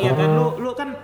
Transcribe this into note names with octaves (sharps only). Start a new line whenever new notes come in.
B2
C3
D#3